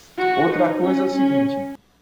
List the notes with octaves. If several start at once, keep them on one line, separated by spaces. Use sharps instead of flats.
F#4
D#4
C#4
C#4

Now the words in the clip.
Outra coisa é o seguinte,